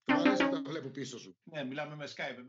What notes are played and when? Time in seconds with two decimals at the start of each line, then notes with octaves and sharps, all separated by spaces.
0.09 C4 D4
0.25 C4 D4
0.40 C#4 D#4